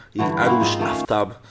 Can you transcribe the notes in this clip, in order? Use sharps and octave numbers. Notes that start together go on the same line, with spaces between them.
G2 D3 E3 F#4
A#3 C4 E4 F#4
G#2 D#4 F4
D#3 A3 A#3 C#4